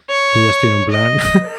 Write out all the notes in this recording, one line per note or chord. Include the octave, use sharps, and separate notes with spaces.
C#5
D#5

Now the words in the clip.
Yo ya estoy en un plan.